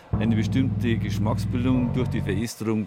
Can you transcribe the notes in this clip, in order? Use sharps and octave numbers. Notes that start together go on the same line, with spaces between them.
B1 G#2 E3 A3
F#1 E2 G#2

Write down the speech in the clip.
eine bestimmte Geschmacksbildung durch die Veresterung